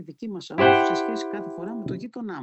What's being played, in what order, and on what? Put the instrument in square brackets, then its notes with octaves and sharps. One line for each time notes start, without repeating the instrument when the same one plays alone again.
[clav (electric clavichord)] E4 G4 C5 F#5 G5